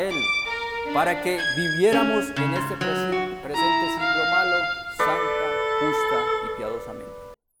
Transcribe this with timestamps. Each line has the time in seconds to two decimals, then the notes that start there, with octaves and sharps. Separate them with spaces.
0.10 D6
0.47 A#4
0.86 D4
1.38 G#6
1.92 C#4
2.36 C#3
2.56 G#2
2.81 F#3
3.12 F#4
3.54 E4 A#5
4.00 F5
4.99 A4 B4 D5